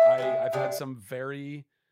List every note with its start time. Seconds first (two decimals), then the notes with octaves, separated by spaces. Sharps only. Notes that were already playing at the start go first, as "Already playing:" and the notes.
Already playing: E5
0.18 C3 E3 G#3
0.53 C3 G#3 D4